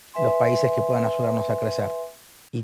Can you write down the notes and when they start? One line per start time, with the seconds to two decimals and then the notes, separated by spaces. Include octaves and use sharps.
0.14 B4 E5 G#5 C6